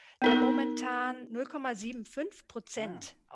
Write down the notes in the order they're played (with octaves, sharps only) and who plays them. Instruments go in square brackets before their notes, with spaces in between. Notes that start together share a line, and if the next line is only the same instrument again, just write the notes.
[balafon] B3 D#4 A#4